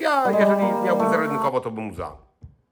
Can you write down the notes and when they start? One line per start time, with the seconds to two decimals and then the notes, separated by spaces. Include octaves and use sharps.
0.25 G3
0.33 G#3
0.41 G3
0.62 A#3
1.00 A3